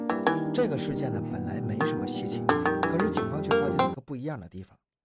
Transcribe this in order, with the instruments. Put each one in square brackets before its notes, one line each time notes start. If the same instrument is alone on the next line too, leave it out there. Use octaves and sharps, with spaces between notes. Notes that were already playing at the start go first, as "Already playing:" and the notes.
Already playing: [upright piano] A#3 D4
[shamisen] E3 [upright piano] G3
[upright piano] D#3 [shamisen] E3
[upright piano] D4
A#3
G3
D#3
A#2
B3
G3
A#2
[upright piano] A#2 [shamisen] D#3
[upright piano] B3
G3
A#2
[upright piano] F2 [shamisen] D3
[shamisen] D#3 [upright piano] G3
[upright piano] D3 [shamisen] E3
[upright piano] F2 [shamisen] D#3
[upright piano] F2 [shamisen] A3
[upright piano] G3
[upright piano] D3 [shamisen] A#3
[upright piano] F2
[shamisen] C4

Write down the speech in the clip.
这个事件呢，本来没什么稀奇，可是警方却发现了一个不一样的地方。